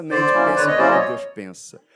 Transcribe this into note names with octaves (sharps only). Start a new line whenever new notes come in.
D3 C5 D5
F#3 A#3 C#4 E4
D3 B4 C#5
C#5 D#5
F#3 A#3 C#4 E4 C5 D5
C#5 D#5
C#5